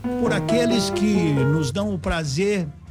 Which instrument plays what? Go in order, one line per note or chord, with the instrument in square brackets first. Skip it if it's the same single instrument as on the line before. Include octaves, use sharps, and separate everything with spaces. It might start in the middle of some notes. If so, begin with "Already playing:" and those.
[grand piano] B3
D#3
E4
G3
F4
G#3
A#4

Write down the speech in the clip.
por aqueles que nos dão o prazer